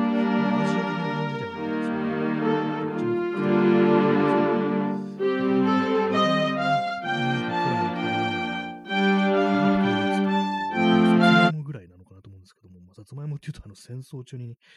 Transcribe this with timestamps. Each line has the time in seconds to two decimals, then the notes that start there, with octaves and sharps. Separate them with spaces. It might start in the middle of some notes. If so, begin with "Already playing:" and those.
Already playing: G3 A#3 D4
0.12 A#4
1.50 D#3 G3 A#3
2.42 A4
2.89 F4
3.35 D3 G3 A#3 D4
5.20 G3 C4 G4
5.65 A4
6.12 D#5
6.58 F5
7.04 F3 A#3 D4 G5
7.50 A5
7.96 G5
8.89 G3 D4 G5
9.35 F5
9.81 G5
10.28 A5
10.73 F3 A3 C4 G5
11.20 F5